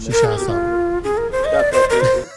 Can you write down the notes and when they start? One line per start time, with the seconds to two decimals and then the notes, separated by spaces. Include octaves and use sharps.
0.12 A#4
0.24 G#4
0.37 G4
0.49 F4
1.04 G#4
1.17 A#4
1.32 C5
1.45 D#5
1.60 D5
1.72 C5
1.90 A#4
2.00 C5